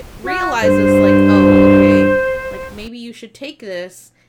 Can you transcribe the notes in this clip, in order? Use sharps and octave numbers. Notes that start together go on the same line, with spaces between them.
F#4
G2 C5